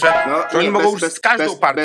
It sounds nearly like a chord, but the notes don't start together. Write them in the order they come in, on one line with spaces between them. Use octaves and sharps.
B5 E5 G#5 F5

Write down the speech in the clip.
Że, No, że oni mogą już z każdą bez, partią.